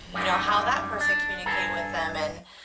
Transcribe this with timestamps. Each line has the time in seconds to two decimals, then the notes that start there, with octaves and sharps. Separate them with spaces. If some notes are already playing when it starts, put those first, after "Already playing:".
0.14 F#2 G3 G#3 D#4
1.01 D4
1.46 G2 G#4 A4 A#5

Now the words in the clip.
you know how that person communicated with them and